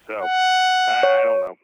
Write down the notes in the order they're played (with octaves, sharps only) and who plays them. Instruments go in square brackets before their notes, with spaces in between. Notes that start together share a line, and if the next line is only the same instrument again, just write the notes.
[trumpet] F#5
[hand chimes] C#5